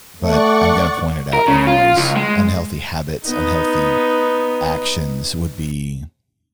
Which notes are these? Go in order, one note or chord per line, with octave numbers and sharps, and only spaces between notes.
A3 D5 F#5 C#6
A#4
C#3
F4
C#2
G#3
B3 D#4